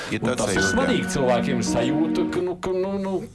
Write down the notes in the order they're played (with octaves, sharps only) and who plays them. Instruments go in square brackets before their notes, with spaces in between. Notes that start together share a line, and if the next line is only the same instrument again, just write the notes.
[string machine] F#3 A#3
[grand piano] F#6
D#4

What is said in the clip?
Ir Un tāds tas ir sajūta, svarīgi. Cilvēkiem ir sajūta, ka, nu, ka, nu, nu,